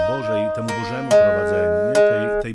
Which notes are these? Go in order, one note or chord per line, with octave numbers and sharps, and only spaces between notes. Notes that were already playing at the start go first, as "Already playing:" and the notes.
Already playing: D#4
A#3
G#3
G#3